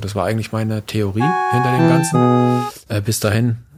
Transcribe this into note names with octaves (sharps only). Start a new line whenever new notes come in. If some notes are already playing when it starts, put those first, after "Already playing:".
F#4 G#5
E3 G5 A5
B2 G#4 D#6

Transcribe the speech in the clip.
Das war eigentlich meine Theorie hinter dem Ganzen. Äh, bis dahin